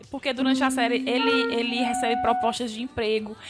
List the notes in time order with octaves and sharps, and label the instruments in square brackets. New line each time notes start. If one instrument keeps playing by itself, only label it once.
[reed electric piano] C4
[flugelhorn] A#4
F#5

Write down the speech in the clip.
Porque durante a série ele, ele recebe propostas de emprego.